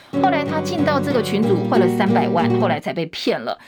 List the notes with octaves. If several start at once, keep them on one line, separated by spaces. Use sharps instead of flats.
G2 D3 F#3 C#4
G2 D3 F#3
G2 D3 F#3
G2 D3 F#3 D4
A#2 G3 A#3
F4
A#2 G3 A#3 F#4
A#2 G3 A#3
A#2 G3 A#3 G4
F#4
C4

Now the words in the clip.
后来他进到这个群组汇了三百万，后来才被骗了。